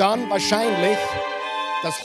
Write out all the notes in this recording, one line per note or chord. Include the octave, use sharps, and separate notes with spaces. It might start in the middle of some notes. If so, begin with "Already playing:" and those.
G3 D4 G#4
D4 G#4 B4 C5 D5 G5
C5 D#5 A5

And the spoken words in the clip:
dann wahrscheinlich das